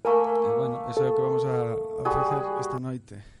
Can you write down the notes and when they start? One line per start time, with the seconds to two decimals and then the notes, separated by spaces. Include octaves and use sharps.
0.05 A3 A#3 A#4 G#5
0.97 A4
2.05 G3 F#4 G#4